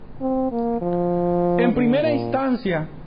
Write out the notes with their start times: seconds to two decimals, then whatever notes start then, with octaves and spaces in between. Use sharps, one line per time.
0.21 C4
0.52 A#3
0.82 F3
1.73 D3
2.03 A#2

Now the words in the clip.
En primera instancia,